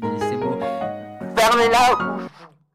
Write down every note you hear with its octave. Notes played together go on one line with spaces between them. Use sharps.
G#2 A#4
G#4
F#3 A#3 C#4 A#4
C#5 F5
G#2 D#5 F#5
F#3 A#3 C#4
G#2 F#5 A#5
G#5 B5
D#6
F#3 A#3 C#4 C#6 F6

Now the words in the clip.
dit ces mots. Fermez-la ou je vous